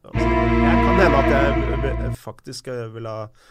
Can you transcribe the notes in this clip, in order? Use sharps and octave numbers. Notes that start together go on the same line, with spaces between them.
A#1 A#3 E4 F4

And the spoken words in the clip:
Altså, det Jeg- kan hende at jeg faktisk ville ha